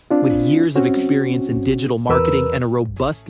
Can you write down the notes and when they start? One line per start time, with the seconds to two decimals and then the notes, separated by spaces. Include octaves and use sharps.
0.11 C4 D4 F4
0.76 C4 C#4 F#4
2.09 E2 A#4 B4 E6